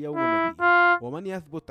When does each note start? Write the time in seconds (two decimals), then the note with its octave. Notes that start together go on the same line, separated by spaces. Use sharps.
0.16 E4
0.61 F4